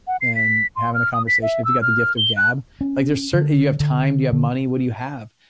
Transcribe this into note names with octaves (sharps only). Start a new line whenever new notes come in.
F#5
C7
B6
C6
F6
D#6
B6
E5
E6
F6
G7
F#6
C#4
D3
D3
D3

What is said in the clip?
and having a conversation. If you got the gift of gab, like there's certain you have time, do you have money, what do you have,